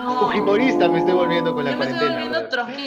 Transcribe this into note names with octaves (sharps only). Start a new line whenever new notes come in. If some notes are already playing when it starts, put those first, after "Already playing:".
Already playing: B3
D3
D3
D3
F3
G#3
D4
B3
D4